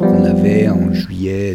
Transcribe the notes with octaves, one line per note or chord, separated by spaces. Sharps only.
F3 G3 B3